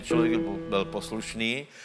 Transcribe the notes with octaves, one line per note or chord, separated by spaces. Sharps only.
E3